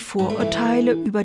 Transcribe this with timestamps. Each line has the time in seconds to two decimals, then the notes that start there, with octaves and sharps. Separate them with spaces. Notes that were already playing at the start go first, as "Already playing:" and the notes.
0.19 G2
0.30 A3
0.40 E3